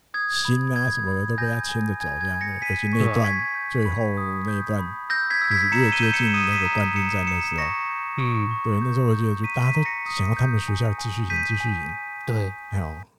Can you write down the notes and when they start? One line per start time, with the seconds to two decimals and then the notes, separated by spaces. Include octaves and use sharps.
0.14 D#6 G#6
0.45 B5
0.76 G6 G#6
1.07 B5
1.38 G#5 G6 A#6
1.69 G#5
2.00 G#5 G#6
2.21 G#6
2.31 G#5
2.41 A#6 C#7
2.62 G#5 B6 D#7
2.93 C#6
3.24 G#5 G#6 B6
3.55 G6
3.85 B5
4.17 D#6
4.48 G6
4.79 B5
5.10 E6 G6 A#6
5.30 G#6 B6
5.41 E6
5.51 G#6 B6
5.72 A#5 C#7 E7
5.92 D#7 G7
6.03 G6
6.14 C#7 E7
6.34 D#6 D#7
6.44 E7
6.52 B6 D#7
6.65 A#5
6.96 A#5 C#7 E7
7.27 A#5 C#7 E7
7.58 C#6 A#6 C#7
7.89 G6
8.20 C#6
8.51 C#6
8.81 G6
9.13 G6
9.44 A#5 B6 D#7
9.65 B6 D#7
9.75 A#5
9.85 A#6 C#7
10.06 D#6
10.37 G6
10.68 G#5
10.98 G#5
11.30 G6 B6 D#7
11.60 G#5